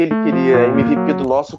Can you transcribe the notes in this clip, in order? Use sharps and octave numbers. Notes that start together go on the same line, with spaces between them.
A3
F3
A#2
A#3
F#3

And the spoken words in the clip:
ele queria, MVP do nosso